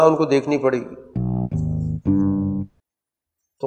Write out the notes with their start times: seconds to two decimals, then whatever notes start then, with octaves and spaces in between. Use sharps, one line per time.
1.16 B1
1.51 G#1 D#2
2.05 F#1 G2 D4